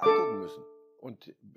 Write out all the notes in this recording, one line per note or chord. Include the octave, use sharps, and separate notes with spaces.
A4 D6